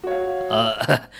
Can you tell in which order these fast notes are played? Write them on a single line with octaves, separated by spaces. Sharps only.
F#4 C#5 F5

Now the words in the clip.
呃